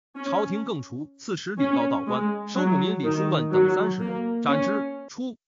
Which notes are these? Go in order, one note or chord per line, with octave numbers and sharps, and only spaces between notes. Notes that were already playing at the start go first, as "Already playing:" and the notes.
C#4
C#4
G#3
F#3
D#3
F#3
A#3
C#4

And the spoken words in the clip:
朝廷更除刺史李告道官，收捕民李叔问等三十人，斩之。初。